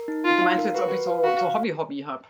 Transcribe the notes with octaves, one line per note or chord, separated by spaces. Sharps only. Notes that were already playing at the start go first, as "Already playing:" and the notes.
Already playing: A#4
D#4
D#4 F4
F5
A#4
F#4 B4
B4
F5
F#4 F5
F5